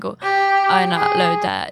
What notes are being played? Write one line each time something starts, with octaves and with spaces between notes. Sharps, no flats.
G4
G#4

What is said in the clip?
kuin aina löytää